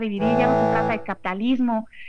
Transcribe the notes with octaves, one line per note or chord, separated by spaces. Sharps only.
A2 E3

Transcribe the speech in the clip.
dividir, ya no se trata de capitalismo